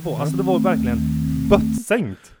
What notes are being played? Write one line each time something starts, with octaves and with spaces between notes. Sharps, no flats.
D#3
C4
A3
D#2
D#3
C4
A3